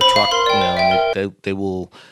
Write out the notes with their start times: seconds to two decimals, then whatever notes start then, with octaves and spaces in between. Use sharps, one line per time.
0.01 C5 B5
0.16 F5
0.31 A#4 C6
0.46 D5 G5
0.61 C5
0.77 E5 G5
0.91 A#4